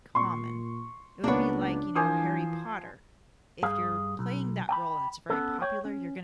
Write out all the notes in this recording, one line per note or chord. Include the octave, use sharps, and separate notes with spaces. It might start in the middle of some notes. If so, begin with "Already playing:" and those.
A#2 C6 C#6
C#2 A#3 B3 D4 C#5
E3 F3 A#4 C5 G#5 D6 D#6
G2 G#4 F5
B1
G5 A5 B5
B3 C#4 A4
C#5 G5
C#4